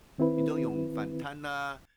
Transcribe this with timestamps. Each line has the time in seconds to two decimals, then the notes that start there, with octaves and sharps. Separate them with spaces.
0.18 D#3 C4 E4 B4